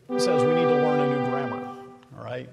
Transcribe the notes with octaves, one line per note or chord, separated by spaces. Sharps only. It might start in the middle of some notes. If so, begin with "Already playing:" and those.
B3 G4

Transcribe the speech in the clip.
says we need to learn a new grammar. All right,